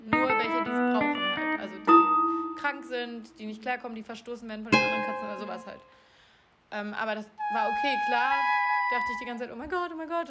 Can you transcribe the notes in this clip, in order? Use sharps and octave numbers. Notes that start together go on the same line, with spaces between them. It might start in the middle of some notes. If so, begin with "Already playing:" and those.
D#4
A4
E4
B3
D4
D5
D#4
D#4 E4 A#5 D#6
C5 G#5
G#5
B5